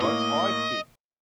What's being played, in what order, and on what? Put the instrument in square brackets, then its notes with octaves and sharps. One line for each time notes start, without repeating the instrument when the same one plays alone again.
[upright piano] A2 A#3 [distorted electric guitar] D#5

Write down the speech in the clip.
I, I think